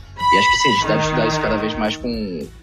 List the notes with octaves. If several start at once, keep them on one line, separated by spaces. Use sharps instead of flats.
B5
D#3